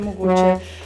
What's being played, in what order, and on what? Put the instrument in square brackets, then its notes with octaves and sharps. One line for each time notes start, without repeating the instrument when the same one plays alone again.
[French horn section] F#3